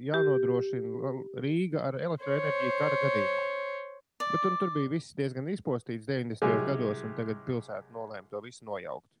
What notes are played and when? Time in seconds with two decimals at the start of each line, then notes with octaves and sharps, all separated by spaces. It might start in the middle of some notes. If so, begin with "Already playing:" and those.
0.14 G4
2.24 C5 C#5
4.20 D5
6.42 C2 F#3 G#3 G4 G#5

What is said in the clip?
jānodrošina Rīga ar elektroenerģiju kara gadījumā. Bet tur, tur bija viss diezgan izpostīts 90. gados, un tagad pilsēta nolēma to visu nojaukt,